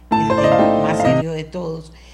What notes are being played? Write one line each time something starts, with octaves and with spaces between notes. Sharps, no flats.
A2 A5
C5
D5
D#5
F5
A3 D#4 G5
F5
C3 D#5